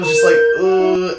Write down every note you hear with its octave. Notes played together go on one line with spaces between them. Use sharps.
A#4 E7
G6
F#5
E4